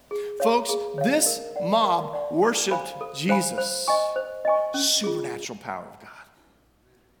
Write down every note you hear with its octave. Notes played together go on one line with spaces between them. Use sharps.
G#4
C#5 F5
G#4
C#5 F5
A#4
D5 F#5
A#4
D5 F#5
A4
C5 F5 G#5 B5
A4
C5 F5 G#5 B5
C5
D#5 G#5 C#6
C5
D#5 G#5 C#6
C#4
F4 G#4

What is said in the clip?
Folks, this mob worshiped Jesus. Supernatural power of God.